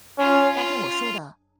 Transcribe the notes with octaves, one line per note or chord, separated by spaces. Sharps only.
C#4 F4
F4